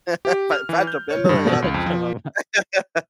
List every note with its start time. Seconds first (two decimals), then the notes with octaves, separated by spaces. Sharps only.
0.25 G4
0.52 F6
0.69 E3
0.87 G6
1.11 C#5
1.29 G2
1.47 B2
1.62 C#2
1.74 F2
1.86 F3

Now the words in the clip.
Pa- Pacho, pierdo de gratis.